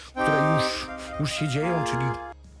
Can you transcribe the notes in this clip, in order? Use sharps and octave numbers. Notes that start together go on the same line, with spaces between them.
C4 D#4 G4 G5
F5
F5
D#5
D#5
F5
A#3 F4 G#4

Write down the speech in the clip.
które już, już się dzieją, czyli